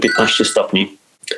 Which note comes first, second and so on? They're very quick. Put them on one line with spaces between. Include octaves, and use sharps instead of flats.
B6 F#6 G6 E6